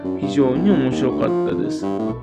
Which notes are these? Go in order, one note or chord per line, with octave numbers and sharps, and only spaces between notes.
F#2
G2
C#2
B1
C2
D#2
D2
F3
F2
D#3
G2
A2